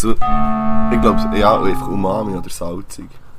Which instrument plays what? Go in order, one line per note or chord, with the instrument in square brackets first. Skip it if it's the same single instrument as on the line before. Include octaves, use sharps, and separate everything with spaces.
[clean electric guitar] C#2 [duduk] A3 [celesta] F#5 D#6
[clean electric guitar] C3 G#4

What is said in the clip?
so, ich glaube, ja, einfach umami oder salzig.